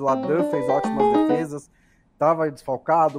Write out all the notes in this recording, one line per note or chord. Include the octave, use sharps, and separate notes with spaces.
C4
F#3
D4
B4
G4
A3
G#4
D#4
B3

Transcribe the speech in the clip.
O Adam fez ótimas defesas, estava desfalcado.